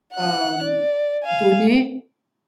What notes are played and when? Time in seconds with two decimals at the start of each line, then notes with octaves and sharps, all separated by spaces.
0.14 F#5 F#6
0.63 D5
1.24 F5 G#5